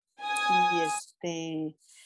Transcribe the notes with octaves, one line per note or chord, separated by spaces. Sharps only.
G#5 D#6